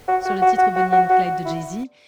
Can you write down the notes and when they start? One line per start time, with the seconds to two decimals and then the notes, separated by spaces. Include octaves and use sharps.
0.08 F#4
0.25 F#4
0.42 F#4
0.58 F#4
0.76 F#4
0.92 F#4
1.10 F#4
1.45 E4